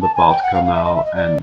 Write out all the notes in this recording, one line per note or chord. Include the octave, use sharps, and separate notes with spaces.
A5
G#5
G5
F#5
F5
F5
E5
D#5
E5
D#5
D5